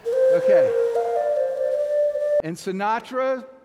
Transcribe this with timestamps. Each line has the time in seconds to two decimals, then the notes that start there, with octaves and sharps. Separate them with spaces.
0.05 A#4
0.13 C5
0.40 C5
0.67 A#4
0.96 F5
1.16 D5
1.37 C5
1.57 D5
1.71 C5
1.78 D5
2.15 C5
2.20 D5